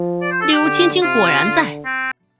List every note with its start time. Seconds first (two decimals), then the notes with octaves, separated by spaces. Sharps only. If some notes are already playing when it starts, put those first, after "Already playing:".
Already playing: F3
0.22 D5
0.32 C5
0.41 A4
0.52 G4
0.62 D3
1.03 C3 F4
1.45 D3
1.85 C4